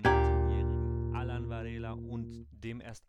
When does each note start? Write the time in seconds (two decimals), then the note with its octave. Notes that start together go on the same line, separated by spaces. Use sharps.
0.05 D2 A#2 G4 A#5 G#6